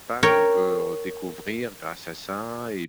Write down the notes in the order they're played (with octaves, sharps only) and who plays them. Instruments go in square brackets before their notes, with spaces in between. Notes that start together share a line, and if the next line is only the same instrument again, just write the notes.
[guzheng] A#4 C#5 G5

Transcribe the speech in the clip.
pas, qu'on peut découvrir grâce à ça, et